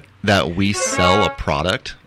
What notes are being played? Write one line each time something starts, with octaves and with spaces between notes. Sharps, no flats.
F#4
C5
A3
C#4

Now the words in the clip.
that we sell a product,